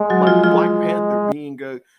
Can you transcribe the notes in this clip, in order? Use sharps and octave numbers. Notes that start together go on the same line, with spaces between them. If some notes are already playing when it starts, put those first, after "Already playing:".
Already playing: G#3
F#3 F#4
F3 F4
F3 G#3 F4